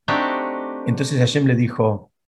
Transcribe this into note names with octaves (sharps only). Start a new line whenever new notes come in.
A3 C4 D4 D#4 F#4 G4